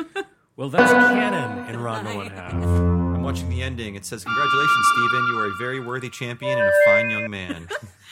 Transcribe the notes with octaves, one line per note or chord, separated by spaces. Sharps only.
B3 B4 F#5
F2
D6 F6
D5 B5
G6
C7
D#7